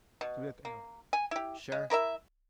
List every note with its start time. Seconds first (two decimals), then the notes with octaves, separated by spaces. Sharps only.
0.21 B2
0.65 A#3
1.13 G#5
1.31 E4 G4
1.72 G#3
1.90 E4 A#4 C#5 E5